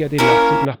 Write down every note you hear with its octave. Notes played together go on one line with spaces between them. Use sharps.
A#3 C#4 E4 A#4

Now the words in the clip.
er den Nachtzug nach